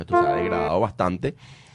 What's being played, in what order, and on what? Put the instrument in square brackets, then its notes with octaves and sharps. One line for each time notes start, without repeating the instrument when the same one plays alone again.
[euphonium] A3 [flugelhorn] F4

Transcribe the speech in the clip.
esto se ha degradado bastante.